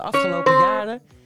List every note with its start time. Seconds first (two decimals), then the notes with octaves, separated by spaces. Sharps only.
0.13 C#4 C#5
0.46 C4 C5